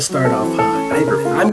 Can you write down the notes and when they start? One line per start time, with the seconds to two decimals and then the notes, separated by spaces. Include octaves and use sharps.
0.09 F#3
0.25 C4 A4
0.42 E3
0.58 A3 A4
0.75 C#4
0.91 C#3 A#4
1.08 C#3 A#4
1.24 A3 F4